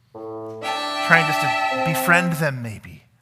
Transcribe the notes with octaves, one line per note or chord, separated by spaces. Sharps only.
A2
D4 E5 G5 A5
C4